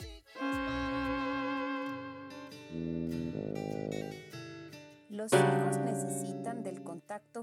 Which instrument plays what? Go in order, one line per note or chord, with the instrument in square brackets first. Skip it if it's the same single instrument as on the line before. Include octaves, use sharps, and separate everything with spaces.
[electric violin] C#4 C5
[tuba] E2
G#1
[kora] C#3 F#3 G3 D4